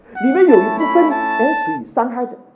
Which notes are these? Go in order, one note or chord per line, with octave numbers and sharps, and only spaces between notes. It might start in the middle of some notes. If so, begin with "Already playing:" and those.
F#5
A3 C#4 E4 A5
B5
A5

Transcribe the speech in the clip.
里面有一部分哎属于伤害的，